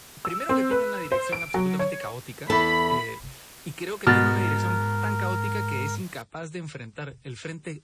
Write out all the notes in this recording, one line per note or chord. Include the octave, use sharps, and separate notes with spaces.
E6
C4
B4
C5
D7
F#3
C#5
E2 A4 B5
G#2 B2 A#4 F6 A6